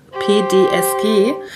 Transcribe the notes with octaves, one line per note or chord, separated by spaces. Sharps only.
G4 C5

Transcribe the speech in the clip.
PDSG